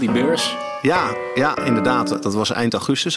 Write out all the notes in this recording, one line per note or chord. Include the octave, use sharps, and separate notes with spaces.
F#3 A#3 B3 D#4
C#5 D5 G#5
F#4 B4 C5 D5
F#3 D4 A4 C5 D#5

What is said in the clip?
die beurs. Ja, ja, inderdaad. Dat was eind augustus.